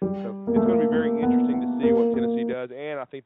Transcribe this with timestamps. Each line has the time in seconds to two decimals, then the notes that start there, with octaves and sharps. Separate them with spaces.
0.02 G3
0.47 A#3
0.56 A3
0.65 A#3
0.92 A#3
1.22 B3
1.53 B3
1.83 A#3
2.14 A#3